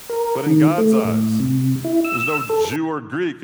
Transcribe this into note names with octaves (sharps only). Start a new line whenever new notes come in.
A#4
D#3
A3
A2
C3
E4
E6
A4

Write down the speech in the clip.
But in God's eyes, there's no Jew or Greek.